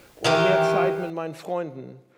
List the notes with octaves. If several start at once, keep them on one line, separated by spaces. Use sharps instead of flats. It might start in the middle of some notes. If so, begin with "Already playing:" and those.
D#3 E3 G4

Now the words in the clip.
oder mehr Zeit mit meinen Freunden